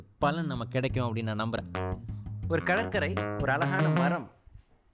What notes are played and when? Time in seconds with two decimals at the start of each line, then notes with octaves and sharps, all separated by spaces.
0.21 F3
0.55 B2
0.90 G#2
1.58 F2
1.75 F#2
1.92 A#2
2.09 G#2
2.26 G#2
2.43 F#2
2.60 F2
2.77 F#2
2.93 F#2
3.17 G#2
3.40 B2
3.62 C#3
3.79 D#3
3.96 F3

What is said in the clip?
பலன் நமக்கு கிடைக்கும் அப்படின்னு நான் நம்புகிறேன் ஒரு கடற்கரை ஒரு அழகான மரம்